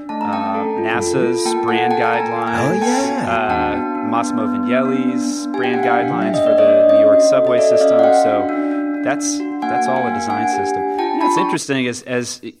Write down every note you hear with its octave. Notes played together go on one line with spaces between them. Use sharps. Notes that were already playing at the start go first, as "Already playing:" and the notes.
Already playing: D4
A3 A5
A#5
C#4 G5 A5
A4
F4
A4
F4
A#3 G5 A5
A4 F#5 G#5
A4 G5 A5
A5
A#3 G#5 A#5
A#3
G#5 A#5
A4
G#5
B3 G5 A5
F#4
F#4
D4 G5 A5
B3
D4
B3
B3
B3
D4
D4
B3
G4 G#5
G5
D4 F#5
F5 G5
D4
D4 E5
D#5
A#3 D5
C#5 D#5
D4
C#4 C#5 D#5
F#4
A4
D#5
A4 D5 E5
C#4 D#5 F5
F#5
F#4 F5 G5
D4
D4
D4
D4
D4
F#4
A#3 F#5 G#5
A#3 G#5
F5 G5
A#3
D4 F#5 G#5
G4
D4
F4 G5 A5
D4 A5 B5
C#6